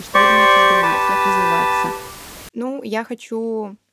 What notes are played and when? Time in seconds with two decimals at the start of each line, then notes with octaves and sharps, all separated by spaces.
0.14 G4 C5 D5 C#6
0.82 G4 B4 A5